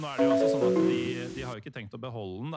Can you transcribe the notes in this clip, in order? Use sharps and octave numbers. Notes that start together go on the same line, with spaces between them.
C#4 B4 E5
E5
A4 C#5
F#3 F#4 B4
E4
F#4